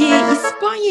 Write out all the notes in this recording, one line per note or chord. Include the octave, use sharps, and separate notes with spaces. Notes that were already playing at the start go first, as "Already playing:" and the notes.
Already playing: A#3 E4
C#5 E5
A#4 D5
A4 C#5